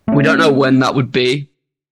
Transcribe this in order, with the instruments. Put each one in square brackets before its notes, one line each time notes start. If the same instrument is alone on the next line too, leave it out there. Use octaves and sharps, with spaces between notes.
[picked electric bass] A3 C#4